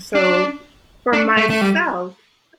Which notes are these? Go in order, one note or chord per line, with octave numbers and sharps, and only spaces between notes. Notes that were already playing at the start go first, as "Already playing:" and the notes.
D4
D4
A3
A3
G3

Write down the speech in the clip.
So for myself,